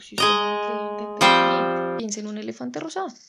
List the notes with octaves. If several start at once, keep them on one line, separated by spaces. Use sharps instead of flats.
G#3 D#5 A#5
F3 G3 C4 C5 G5